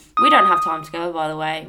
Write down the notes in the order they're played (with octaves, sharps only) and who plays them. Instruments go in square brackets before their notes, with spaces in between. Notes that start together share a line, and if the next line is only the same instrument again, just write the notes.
[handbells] D#6